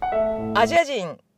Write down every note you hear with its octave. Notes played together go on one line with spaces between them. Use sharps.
F#5
A3 E5
A2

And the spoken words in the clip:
アジア人